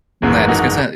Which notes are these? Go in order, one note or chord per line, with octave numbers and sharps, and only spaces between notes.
G#1 F#2 E3 G#3
D#4 F#4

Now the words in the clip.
Nej, det ska jag, säga.